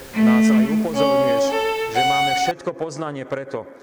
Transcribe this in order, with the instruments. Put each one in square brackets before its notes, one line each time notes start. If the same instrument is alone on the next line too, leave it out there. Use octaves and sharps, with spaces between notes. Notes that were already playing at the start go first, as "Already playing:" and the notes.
[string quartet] A3
C#4
A4
F#5